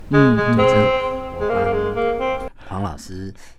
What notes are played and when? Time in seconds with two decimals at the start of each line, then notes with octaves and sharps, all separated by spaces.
0.14 G#3
0.37 G#3
0.59 C4
1.40 G#3
1.50 A#3
1.65 A#3
1.73 G#3
1.96 A#3
2.18 C4